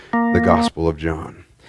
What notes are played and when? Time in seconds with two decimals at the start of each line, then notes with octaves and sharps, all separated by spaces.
0.13 A#3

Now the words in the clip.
the Gospel of John.